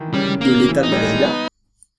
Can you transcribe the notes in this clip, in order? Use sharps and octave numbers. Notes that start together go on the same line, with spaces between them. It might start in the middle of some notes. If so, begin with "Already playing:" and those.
Already playing: D#3 E3
C#3 G3
A#3
E3
D#4
G3
G#3
B3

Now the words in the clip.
de l'état de l'agrégat.